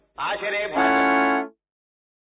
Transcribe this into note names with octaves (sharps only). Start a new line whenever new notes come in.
A3 C#4 E4 F4 C#5 F#5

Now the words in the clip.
ఆశనే భార్య.